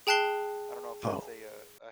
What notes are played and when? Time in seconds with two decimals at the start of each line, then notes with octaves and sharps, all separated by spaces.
0.07 G#4 G5 A5 F#6 C7 G7